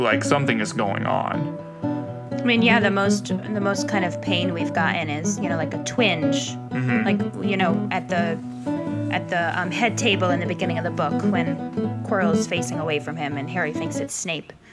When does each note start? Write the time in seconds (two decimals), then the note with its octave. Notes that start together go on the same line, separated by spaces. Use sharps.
0.11 A2 C#4
0.25 C#4
0.36 E3
0.60 E3
0.86 A2
1.10 E3
1.33 E3 D4
1.59 E3
1.82 B2 D4
2.07 B2
2.31 B2 C#4
2.56 B2 F#3
2.69 G#3
2.81 B2 A3
3.04 B2 G#3
3.29 B2 F#3
3.45 E4
3.54 B2
3.61 E4
3.73 C#4
3.77 A2 D4
3.94 E4
4.02 A2 D4
4.27 A2 D4
4.43 C#4
4.51 E3
4.60 D4
4.75 A2 F#3
5.01 A2
5.24 E3 G#3
5.37 B3
5.43 D4
5.49 A2 C#4
5.61 C#4
5.73 B2 D4
5.98 B2 D4
6.21 B2 C#4
6.47 B2
6.71 B2 B3
6.89 B3
6.95 B2 A3
7.08 G#3
7.19 B2 A3
7.44 B2 A3
7.59 F#3
7.68 B2 G#3
7.92 B2
8.09 F#3
8.17 B2 G#3
8.42 B2
8.66 E3 D4
8.76 E4
8.87 A2 D4
9.15 E3
9.40 A2
9.64 E3 D4
9.88 A2
10.01 C#4
10.12 A2 D4
10.29 C#4
10.37 E3
10.45 A3
10.62 A2 B3
10.87 E3
11.11 A2 B3
11.23 G#3
11.34 E3 B3
11.46 C#4
11.59 E3 B3
11.77 A3
11.83 A2 B3
12.08 A2 B3
12.21 G#3
12.33 E3 A3
12.56 B2 B3
12.74 D4
12.81 B2
13.06 B2
13.31 B2
13.55 E3
13.75 A2 E4
13.85 D4
13.95 C#4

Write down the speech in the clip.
Like something is going on. I mean, yeah, the most the most kind of pain we've gotten is you know like a twinge, Mhm. like you know at the at the um, head table in the beginning of the book when Quirrell is facing away from him and Harry thinks it's Snape.